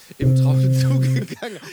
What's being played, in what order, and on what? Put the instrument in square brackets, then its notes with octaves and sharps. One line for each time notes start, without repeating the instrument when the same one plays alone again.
[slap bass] C3